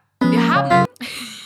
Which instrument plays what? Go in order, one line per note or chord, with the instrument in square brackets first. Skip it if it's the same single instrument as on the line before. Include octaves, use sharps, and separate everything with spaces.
[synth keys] F3 C#4 [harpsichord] G#3 [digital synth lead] B3
[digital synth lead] A#3
[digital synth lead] C#3 [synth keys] F5
[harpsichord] F#2 C#3 [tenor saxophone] F4 [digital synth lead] B6